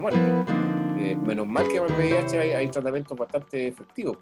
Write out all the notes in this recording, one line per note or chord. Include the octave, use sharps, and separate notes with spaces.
F3 B3 E4 A#4 B4 F#5
D3 F3 A#3 C4 D4 D#4
C#4 G#4 B4
D2 D#3 A#4 B4
C3 E4 C5 C#5